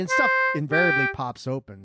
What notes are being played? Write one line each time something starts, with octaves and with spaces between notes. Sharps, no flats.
C5
G4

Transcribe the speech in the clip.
And stuff invariably pops open.